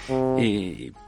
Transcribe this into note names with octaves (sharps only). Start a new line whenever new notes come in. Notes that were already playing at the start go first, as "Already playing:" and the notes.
C3